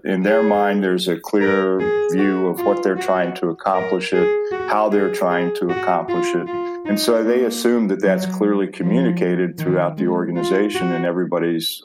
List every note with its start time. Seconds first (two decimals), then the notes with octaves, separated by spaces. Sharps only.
0.24 G#4
1.41 A#4
1.80 G#4
2.19 F#4
2.58 F4
2.97 F#4
3.74 A#4
4.13 G#4
4.52 F#4
4.92 G#4
5.31 G#4
5.69 F#4
6.08 F4
6.47 F4
6.86 D#4
7.25 A#3
8.03 F#3
8.81 F3
9.58 D#3
9.97 G#3
10.36 F4
10.75 F#4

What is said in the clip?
in their mind, there's a clear view of what they're trying to accomplish it, how they're trying to accomplish it. And so they assume that that's clearly communicated throughout the organization and everybody's